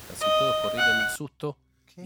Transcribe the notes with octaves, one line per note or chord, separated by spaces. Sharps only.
D#5
F#5